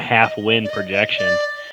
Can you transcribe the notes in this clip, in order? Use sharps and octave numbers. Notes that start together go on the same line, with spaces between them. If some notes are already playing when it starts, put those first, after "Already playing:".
D#5
D5
D#5
D#5
D5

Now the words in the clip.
half win projection